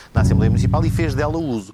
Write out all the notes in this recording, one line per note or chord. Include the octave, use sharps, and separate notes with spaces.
E1 A1 F#2 C#3